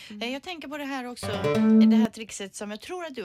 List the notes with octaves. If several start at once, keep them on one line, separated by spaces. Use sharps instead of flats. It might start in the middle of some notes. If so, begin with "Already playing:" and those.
G2
F#2
D3
A3